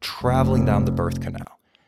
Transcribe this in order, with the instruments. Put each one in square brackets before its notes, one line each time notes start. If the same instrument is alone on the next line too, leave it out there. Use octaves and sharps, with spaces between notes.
[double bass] F1